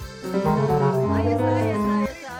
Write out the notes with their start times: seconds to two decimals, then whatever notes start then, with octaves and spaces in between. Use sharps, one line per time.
0.24 F#3
0.34 G3
0.45 D#3 G#3
0.57 C#3 A3
0.68 D3 F#3
0.80 C#3 F#3
0.91 C3
1.03 G#3
1.07 F#2
1.15 A3
1.23 G2 A#3
1.38 G#2 B3
1.49 B3
1.61 A3
1.73 G#3
1.84 G#3